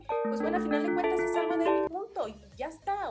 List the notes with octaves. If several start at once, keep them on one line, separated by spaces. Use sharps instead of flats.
A#4 D5 A5
A3
D4 A4
A3
D4 A4
F4
A4 E5 A5
F4
A4 E5 A5
E4
G4 D5 A5